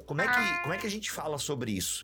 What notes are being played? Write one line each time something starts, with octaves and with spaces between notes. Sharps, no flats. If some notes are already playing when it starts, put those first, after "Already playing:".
C4
B3
F4